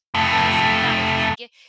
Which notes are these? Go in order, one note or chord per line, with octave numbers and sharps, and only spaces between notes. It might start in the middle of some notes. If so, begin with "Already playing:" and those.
F2 A3